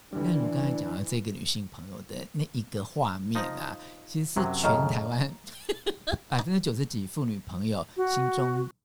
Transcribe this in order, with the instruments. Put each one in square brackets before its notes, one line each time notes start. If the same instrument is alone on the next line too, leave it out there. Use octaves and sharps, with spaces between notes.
[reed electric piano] D3 G3 [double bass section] E3 [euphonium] D4
[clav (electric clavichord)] F3 D#4
F#2 C3 F#3
[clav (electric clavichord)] F#2 A2 C#3 [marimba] D#5 A#5 F6
[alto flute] F#4